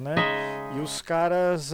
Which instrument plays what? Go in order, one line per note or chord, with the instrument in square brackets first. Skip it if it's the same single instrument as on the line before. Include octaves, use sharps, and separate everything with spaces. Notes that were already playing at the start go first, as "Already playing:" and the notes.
[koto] C#3 G#3 D#4 D#5 E5 G#5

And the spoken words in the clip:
né? E os caras.